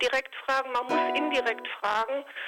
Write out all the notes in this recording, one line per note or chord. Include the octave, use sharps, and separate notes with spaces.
B3 E4 F#4 B4 D5 E5